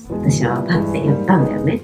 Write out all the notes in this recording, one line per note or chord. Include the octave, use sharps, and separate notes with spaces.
E2 B2 G#3
A#2 G3 B3 E4
G2 E3 G#3
G#2 G3 A#3
D#3 G#3 B3 D#4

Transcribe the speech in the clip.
私はパッて言ったんだよね。